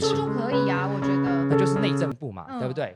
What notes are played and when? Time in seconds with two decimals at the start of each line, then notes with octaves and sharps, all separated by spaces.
0.02 C#3 A4
0.27 G#3
0.52 C#3 B4
0.77 C#3
1.02 C#3
1.26 C#3
1.52 C#3 A4
1.76 C#3